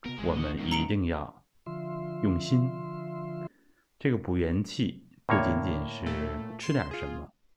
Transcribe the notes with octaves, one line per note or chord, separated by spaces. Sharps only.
C3 B3 A#4
G1 D3 G#3
A#2 D3 E3 F#4 D#5
A#1
F#2 A#2 D#3 G3 G#3
A#5 C#7 D7
D3 F3 F4 E5 C6
A2 D3 A#3 D4 C#5
A#2 A3
C6 E7
F4 G#4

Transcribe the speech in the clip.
我们一定要用心。这个补元气、不仅仅是吃点什么